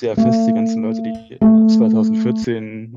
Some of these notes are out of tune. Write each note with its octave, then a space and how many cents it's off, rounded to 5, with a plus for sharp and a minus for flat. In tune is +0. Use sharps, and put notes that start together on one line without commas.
A3 +45
A3 +5